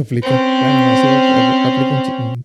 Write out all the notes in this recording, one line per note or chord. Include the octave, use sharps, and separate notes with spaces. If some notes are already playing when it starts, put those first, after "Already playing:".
C4 C#4